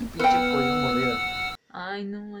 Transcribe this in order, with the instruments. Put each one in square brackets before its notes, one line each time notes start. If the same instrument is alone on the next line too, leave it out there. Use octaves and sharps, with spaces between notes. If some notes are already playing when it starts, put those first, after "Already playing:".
[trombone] B3 [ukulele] B4 G5 [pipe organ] F#5 E6 F6